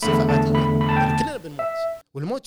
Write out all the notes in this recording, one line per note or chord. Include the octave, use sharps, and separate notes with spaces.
E2 D3 A3 B5
A5
B5
B5
A5
G5
A5
E5